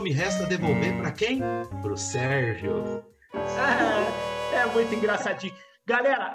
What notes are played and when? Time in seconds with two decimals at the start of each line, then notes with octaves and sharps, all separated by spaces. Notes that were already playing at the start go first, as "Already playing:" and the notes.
0.23 F#3 D#5
0.59 F#2 A#2
1.39 A2 A#3 F4 C5
1.71 G2 C#4
2.11 G#5
2.61 B2 G#3 A#4
3.34 D#1 G3 B4 C#5 D5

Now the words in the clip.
me resta devolver para quem? Para o Sérgio. É, é muito engraçadinho. Galera,